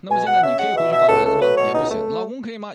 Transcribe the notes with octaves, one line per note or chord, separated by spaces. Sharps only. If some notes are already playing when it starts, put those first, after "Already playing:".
B2 G#5
B2 F#5
C#4 E5
G#3 F#5
B2 E5
B2 E5
C#2 A4
A3 A4
F#3 B4
B2 C#5
C#2 D#4
A3